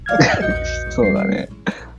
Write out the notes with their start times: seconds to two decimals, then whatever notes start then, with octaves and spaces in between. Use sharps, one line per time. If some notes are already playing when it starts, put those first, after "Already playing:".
0.06 D5 F5 F6 G#6
0.42 A#1 F#4 D#5 G6 C#7
1.02 G3 C7